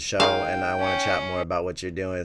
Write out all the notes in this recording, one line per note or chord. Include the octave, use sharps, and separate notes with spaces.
D#3 F3 G#3 F5 G5
C#4